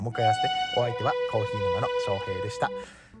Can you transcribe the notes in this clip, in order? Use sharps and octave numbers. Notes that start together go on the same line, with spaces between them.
F#5
B4